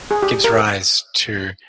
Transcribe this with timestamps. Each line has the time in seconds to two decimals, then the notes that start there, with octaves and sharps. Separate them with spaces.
0.11 G#4
0.22 G4
0.44 A#4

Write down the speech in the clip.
gives rise to